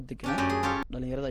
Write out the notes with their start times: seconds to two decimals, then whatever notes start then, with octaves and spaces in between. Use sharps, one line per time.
0.24 C#4 D4 G4
0.38 F#2 A3 G4 D5
0.49 G#4
0.63 C#4 F4 G4 A4 C#5